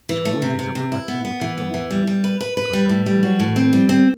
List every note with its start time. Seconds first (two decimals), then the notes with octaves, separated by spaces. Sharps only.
0.09 E3
0.25 A3
0.42 C3
0.59 C3
0.75 C3
0.92 E4
1.08 B3
1.25 B3
1.41 E3
1.58 B3
1.74 E3
1.91 G3
2.07 G3
2.24 B4
2.41 B4
2.57 B4
2.73 G3
2.89 A2
3.06 G3
3.23 F#4
3.40 A2
3.56 C4
3.73 G3
3.89 C4